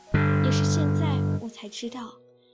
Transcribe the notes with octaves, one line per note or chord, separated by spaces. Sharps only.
G2 D3